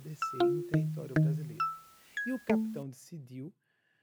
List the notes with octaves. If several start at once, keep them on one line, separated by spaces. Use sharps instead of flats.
E6
F4
D#3
D#3
E6
G#6
A3